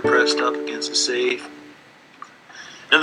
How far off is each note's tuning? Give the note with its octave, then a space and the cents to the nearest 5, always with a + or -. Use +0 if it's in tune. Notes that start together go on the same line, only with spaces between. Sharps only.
D4 +10 F#4 +20 A4 +15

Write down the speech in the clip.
pressed up against the safe. And